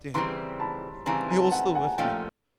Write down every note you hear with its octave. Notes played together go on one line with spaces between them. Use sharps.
C#3 E3 G3 C4 A#5 C6
A5 B5
C#3 E3 G3 C4 G#5 A#5
G#5 A#5
A5
F#5 G#5
F#5 G#5
A#2 F3 A3 C#4 F5 G5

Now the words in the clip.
do. Are you all still with me?